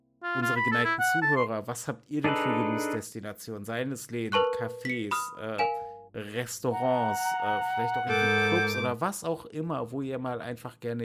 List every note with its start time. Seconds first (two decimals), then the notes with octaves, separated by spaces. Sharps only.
0.23 F4
0.42 F4
0.56 B5
0.72 A4
0.85 E4
1.00 F#5
1.22 A5
1.36 C6
2.24 D4 D#4 G#4 A4 B4
4.32 A#4 B4 A5 C#6 F#6
4.85 B6 C#7
5.11 B5 D#6 F6
5.58 A#4 F5 G#5 E7
6.71 F#5 A#5
8.07 G#2 A4 A#4 D6 G6